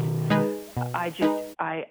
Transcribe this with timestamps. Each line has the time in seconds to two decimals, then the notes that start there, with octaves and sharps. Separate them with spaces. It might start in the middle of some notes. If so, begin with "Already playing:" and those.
Already playing: B2 D#3
0.30 G#3 D#4 G#4 B4
0.77 B2
1.21 G#3 D#4 G#4 B4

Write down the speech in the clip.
mm-hmm. I just, I,